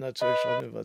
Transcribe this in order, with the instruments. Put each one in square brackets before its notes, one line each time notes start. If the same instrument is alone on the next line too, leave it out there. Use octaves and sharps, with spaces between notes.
[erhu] B4 [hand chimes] D#5